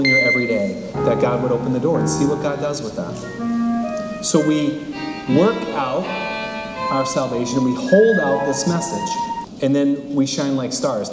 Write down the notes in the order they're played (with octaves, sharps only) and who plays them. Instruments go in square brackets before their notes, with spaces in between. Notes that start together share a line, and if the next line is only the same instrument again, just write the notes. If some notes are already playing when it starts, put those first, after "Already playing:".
[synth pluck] C7
[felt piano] C#2 G#4
D#2
[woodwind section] B2
A#4
A#3
D#5
C5
[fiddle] D#4 G4
E4 A#4
C#5
A3 D5
C5
[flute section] B5
G#6
A4 C#5 G#5 B5
A#5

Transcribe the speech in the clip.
in your everyday, that God would open the door and see what God does with that? So we work out our salvation and we hold out this message, and then we shine like stars.